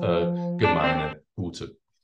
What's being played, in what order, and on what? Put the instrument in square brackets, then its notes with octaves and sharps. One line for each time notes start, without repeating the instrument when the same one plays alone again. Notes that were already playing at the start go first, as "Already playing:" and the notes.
Already playing: [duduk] F3
[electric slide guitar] D4
C4